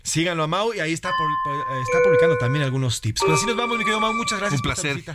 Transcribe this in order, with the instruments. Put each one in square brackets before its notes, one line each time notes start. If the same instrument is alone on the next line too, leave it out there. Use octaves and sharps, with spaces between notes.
[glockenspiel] C6 A6
[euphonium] B4 [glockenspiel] F#6 C#7 D7
[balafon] G4 A#5 [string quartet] D6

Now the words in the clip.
Síganlo a Mau y ahí está, por- por- eh, está publicando también algunos tips. Pues así nos vamos, mi querido Mau. Muchas gracias Un por esta placer.